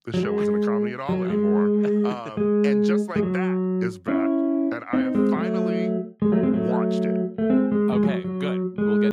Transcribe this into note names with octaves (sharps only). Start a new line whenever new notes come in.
F#3
G#3
F#3
G#3
G#3
G#3
F#3
C#4 E4
C4 D#4
G#3 C4
F#3 A3
G#3
F#3 A3
G#3 C4
F#3 A3
A3
G#3 C4
G#3
G#3
F#3
F#3
G#3